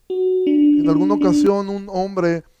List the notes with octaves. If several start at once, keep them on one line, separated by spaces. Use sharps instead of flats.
F#4
D4
D4
D4